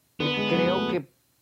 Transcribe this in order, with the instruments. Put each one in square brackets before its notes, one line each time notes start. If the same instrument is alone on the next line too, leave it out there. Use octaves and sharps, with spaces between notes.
[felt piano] D3 [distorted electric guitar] B3
[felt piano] G#3
F#3
F#3
A3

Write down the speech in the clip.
creo que